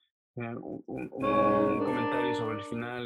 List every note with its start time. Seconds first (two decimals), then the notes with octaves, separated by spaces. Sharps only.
1.22 G#2 C#4
1.79 D4 A#4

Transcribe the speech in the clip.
un, comentario sobre el final,